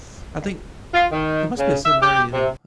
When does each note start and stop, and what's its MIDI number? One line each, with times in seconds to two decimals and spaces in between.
0.94 1.05 65
1.12 1.44 51
1.58 1.75 49
1.85 1.96 76
2.01 2.21 67
2.33 2.47 48